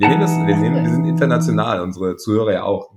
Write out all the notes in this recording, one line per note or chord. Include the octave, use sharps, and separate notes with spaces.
E3 D#4 F#5 A5